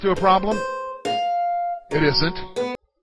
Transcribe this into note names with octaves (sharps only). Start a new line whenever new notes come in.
C5
C5
F5
F#3
B3